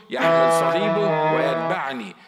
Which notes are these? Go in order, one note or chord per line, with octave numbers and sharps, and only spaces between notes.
E3
E3
D#3
E3